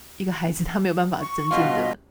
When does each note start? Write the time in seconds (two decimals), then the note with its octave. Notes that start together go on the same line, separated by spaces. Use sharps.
1.20 C#6
1.51 G2 B2 F4 D#5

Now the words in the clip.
一个孩子他没有办法真正的。